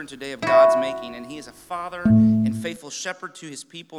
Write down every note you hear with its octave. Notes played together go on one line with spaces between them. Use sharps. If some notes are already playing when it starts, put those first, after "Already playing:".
E4 F#4
A2 A3